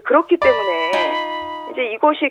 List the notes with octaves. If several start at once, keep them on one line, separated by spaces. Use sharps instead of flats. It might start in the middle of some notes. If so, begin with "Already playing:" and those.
D5 B5
D#4 F4 G#5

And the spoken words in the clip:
그렇기 때문에 이제 이것이